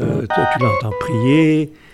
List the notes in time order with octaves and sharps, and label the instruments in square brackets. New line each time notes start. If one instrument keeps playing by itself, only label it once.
[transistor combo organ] E2 G#2 D3
D#5 F#5 G5 A#5
C5 C#5 C#6
B4